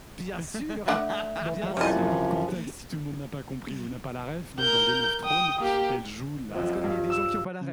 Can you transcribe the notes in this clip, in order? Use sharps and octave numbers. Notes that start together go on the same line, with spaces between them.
A3 D4 F#5
F#2 C3 F3 G3 E4 C#5 D#5
A#4 G6
G5 D#6
A#3 G4
F2
G2
E6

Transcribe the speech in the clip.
bien sûr. Bon, Bien pour remettre un peu de contexte, si tout le monde n'a pas compris ou n'a pas la ref, donc dans Game of Thrones, elle joue la. Parce qu'il y a des gens qui n'ont pas la ref.